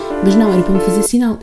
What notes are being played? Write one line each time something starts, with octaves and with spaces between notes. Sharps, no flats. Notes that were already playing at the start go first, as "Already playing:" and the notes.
Already playing: E4 F4 G4 A4
D4 F4
E4
D4 F4
F4 A4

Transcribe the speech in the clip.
Mas não, era para me fazer sinal